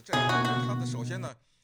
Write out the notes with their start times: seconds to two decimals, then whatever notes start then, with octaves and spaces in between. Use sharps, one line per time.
0.13 B2 G#4
0.29 F#4
0.34 A#3
0.45 F#4
0.56 B2